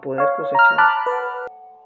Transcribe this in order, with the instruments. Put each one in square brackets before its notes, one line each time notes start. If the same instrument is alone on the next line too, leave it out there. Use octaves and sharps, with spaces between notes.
[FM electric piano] C#5 F5
A#5 F6
A5 B5 D6 F6 F#6
B4